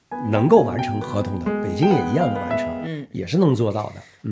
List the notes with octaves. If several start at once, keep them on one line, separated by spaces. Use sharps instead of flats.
B3 G#5
G5
B2 G#5
G5
B3
G#3
G5
B3 F#5
F5
B3
E5